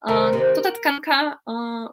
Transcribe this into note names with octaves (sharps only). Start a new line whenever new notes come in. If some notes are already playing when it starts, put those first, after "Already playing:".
C3 D#3 A#4
C3 D#3